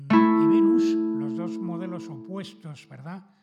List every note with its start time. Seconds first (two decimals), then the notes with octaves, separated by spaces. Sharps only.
0.10 A3 E4